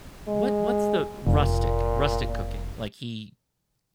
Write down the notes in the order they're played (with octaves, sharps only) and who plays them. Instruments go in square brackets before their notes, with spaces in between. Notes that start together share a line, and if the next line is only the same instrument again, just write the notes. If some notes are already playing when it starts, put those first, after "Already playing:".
[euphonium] G#3
[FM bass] F1 [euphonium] A#2